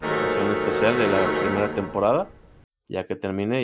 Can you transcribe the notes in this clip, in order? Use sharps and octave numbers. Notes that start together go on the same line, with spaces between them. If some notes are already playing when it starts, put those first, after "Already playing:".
D#2 G#2 D#3 F#3 A3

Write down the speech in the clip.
hacer un especial de la primera temporada. Ya que termine.